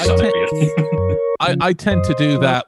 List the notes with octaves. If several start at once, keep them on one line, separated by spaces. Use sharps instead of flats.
F2 A#4 C#5
D#3
F#2
C#3 F3
F#2 C5 D#5
F3